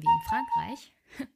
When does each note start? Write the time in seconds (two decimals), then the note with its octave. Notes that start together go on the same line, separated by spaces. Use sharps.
0.06 A#5
0.29 A5
0.51 A#5